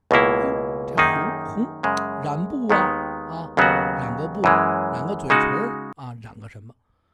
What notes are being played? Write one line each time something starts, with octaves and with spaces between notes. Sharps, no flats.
C#2 B2 A#3 E4
F#2 D#3 A#3 D#4 G#4
F#2 C#3 G#3
D#2 D#3 G#3 B3
D#2 C#3 F#3 B3 F#4
F#2 E3 G#3
C#3 G#3 D#4 F#4